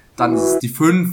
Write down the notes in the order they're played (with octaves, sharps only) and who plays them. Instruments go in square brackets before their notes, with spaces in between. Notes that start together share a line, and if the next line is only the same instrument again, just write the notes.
[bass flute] E4
[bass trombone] E3 [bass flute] F#4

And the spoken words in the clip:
dann ist es die 5.